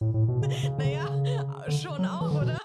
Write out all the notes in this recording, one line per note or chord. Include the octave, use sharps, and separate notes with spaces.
A2
A2
B2
C#3
C#3
D3
C#3
D3
F#3
E3
D3
B2